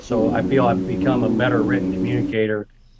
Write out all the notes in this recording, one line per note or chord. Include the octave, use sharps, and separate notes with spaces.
B2
G2
E2
F#2
F#2
F#2
F#2
G2
B2
A2
G2
G2
G2
F#2
F#2
G2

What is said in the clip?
so I feel I've become a better written communicator